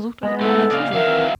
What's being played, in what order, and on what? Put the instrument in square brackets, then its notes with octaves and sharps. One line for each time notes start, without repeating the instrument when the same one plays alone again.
[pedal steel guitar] G#3 B3 [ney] D#5
[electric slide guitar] G#2 A3 [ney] A4
[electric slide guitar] A#2 C#3 [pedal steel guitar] D5 D#5 F5
[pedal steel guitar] D#3 E3 C4 [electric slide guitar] F#3 E5 F5 [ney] A#4